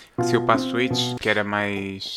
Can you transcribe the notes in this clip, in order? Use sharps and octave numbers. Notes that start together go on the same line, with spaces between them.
B2 F4
C4
B2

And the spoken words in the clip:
que saiu para a Switch, que era mais.